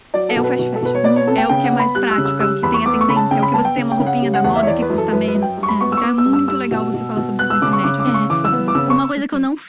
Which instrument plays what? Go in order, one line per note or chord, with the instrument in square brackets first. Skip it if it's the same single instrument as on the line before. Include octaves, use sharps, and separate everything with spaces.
[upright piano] F#3 D5
A4
B2
B4
B2
A4
B2 B4
C#5
B3 D5
C#5
B3 A4
G5
C#3 G5
F#5
B3
B5
G3 F#6
E6
C#3
E6
G3 E6
E2 B5
C#6
B3 D6
C#6
C#3 B5
A5
C#3 G5
B5
B3 A5
G5
C#3
G5
C#3
F#5
G3
F#5
E2 F#5
E5
C#5
E3 D5
B4
F#2
A4
F#2 B4
B4
F#2
G5
G2
C#6
B5
B3 C#6
E6
C#6
B3 D6
E6
G2
E6
G3 E6
B2
B2
B2
B3 F#6
E6
C#3 D6
C#6
C#3 D6
D6
C#3
C#6
E3 D6
E6
B3
D6
C#3 E6
C#6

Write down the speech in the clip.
é o fast fashion. Uhum. É o que é mais prático, é o que tem a tendência, é o que Exato. você tem uma roupinha da moda que custa menos. É. Então é muito legal você falar sobre isso na internet. Eu sou É. muito fã quando você fala Uma coisa que eu não coisas.